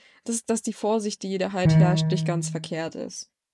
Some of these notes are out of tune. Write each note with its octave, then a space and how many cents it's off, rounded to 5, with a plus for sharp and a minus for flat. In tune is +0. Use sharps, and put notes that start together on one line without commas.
D#3 +40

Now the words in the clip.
dass, dass die Vorsicht, die da halt herrscht, nicht ganz verkehrt ist.